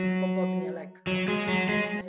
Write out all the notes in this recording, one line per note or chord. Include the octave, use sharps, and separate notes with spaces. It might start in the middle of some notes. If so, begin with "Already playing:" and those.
Already playing: F#3
F#3
G#3
F#3
G#3